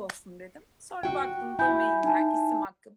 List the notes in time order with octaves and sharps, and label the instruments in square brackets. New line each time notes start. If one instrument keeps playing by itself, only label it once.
[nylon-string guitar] F#4 G5
[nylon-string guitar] E4 [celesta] G#5 B5 G6
[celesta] D#4 G#5 A5